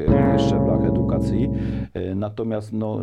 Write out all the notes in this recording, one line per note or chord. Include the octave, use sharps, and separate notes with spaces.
C2 A2 C#3